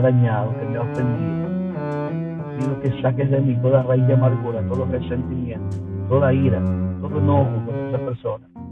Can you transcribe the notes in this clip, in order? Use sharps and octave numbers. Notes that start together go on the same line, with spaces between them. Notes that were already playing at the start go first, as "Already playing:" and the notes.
Already playing: B2
C#3
D3
E3
F#3
D3
E3
D3
C#3
B2
B2
A#2
F#2
E2
G2
G2
F#2
G2
A#2
C#3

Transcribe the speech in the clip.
dañado, que me ha ofendido. Pido que saques de mí toda raíz de amargura, todo resentimiento, toda ira, todo enojo contra esa persona,